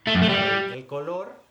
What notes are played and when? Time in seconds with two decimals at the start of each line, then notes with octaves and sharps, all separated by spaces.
0.07 A3
0.14 F#2
0.22 A3
0.29 G3